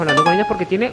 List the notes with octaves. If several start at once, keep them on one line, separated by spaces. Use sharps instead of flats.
D5
D6
G#5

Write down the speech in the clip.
hablando con ella porque tiene